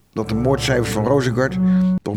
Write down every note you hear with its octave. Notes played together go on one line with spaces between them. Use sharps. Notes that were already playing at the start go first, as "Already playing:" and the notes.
C2 A#2 D3
F#3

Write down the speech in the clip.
dat de moordcijfers van Rosengard toch